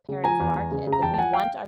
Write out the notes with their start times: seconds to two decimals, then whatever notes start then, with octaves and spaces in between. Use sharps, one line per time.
0.09 C#3
0.24 F3 G#5 A#5
0.40 E2
0.56 E2
0.71 C#3
0.87 C#3
0.92 A#5
1.02 E2 G5 A5
1.14 A5
1.18 F3 F#5 G#5
1.34 F5 G5